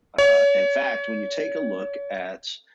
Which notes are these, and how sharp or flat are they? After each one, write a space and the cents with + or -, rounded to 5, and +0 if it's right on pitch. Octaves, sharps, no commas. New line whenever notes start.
C#5 +30